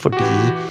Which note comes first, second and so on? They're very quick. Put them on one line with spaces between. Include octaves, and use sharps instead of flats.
F#4 G4 E3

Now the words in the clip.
fordi